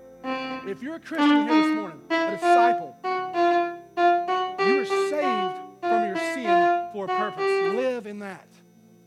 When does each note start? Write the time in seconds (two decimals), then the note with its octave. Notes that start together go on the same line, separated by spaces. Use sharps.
0.25 C4
1.18 D4
1.49 D#4
2.11 E4
2.43 F4
3.04 F#4
3.35 F4
3.97 F4
4.28 F#4
4.59 G4
4.90 G4
5.22 F#4
5.83 F4
6.15 E4
6.45 F4
7.08 F#4
7.39 G4